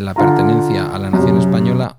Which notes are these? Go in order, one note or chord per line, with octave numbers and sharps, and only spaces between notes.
D3 F4 A#5
F#2 C3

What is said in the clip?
la pertenencia a la nación española